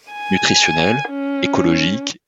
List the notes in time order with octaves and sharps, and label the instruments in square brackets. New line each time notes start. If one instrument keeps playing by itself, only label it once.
[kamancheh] G#5
C#4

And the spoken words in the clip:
nutritionnels, écologique,